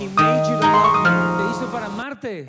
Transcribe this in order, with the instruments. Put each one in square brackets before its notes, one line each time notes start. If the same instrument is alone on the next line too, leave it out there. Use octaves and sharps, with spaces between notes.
[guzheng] D#3 [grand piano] D#6
[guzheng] G#3 D#4 [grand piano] A#5
[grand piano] C6
C#6
D#6
[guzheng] F3 [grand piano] F6